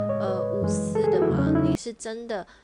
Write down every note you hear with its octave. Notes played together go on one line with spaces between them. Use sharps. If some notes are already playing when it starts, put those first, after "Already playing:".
Already playing: A2 G#3 D#5
C#5
B4
F#2 E3 G#3
A4
G#4
F#4
E4
E2 C#3 F#3 A3
C#4
D#4
E4